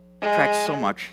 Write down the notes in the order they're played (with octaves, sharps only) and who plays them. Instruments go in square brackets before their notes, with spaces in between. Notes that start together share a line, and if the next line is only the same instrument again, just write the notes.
[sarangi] G#3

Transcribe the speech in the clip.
track so much.